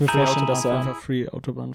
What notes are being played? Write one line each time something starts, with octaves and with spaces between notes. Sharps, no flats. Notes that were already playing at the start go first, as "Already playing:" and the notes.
E4 G#4 A#5 G6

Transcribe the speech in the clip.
mir free vorstellen, dass du einfach free Autobahn